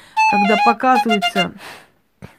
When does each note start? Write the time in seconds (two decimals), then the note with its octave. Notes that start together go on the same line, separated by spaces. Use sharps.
0.16 A5
0.30 G#5
0.44 F5
0.58 G#5
0.95 G#5
1.09 F5
1.22 F5
1.35 F5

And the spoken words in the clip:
когда показывается,